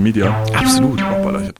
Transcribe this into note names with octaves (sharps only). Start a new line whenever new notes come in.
A2
C4
G3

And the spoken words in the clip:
Media. Absolut. Oh, Balla, ich hab